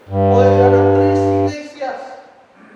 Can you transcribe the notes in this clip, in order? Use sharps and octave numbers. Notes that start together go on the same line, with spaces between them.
G2